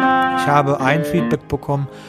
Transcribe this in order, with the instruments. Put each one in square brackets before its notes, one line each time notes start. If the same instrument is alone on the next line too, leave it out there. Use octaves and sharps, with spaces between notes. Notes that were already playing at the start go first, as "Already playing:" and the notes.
Already playing: [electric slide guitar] F3 [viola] C4
[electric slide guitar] C3
D3
A#2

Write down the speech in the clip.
Ich habe ein Feedback bekommen